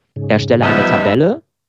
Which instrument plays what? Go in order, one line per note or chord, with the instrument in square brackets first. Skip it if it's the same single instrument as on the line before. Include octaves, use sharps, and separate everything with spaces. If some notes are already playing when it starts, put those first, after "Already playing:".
[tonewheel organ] G#2 C#3
[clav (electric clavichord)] F3 B3 D#5 [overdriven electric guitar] G3 D#4 [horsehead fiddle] B4 E5